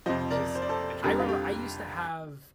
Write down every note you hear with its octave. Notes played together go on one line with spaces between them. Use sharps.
F2 C3 F3 C5 D#5
A#4 D5
C5
D5
A4 C5
F2 D3 G3 G4 A#4
F4
G4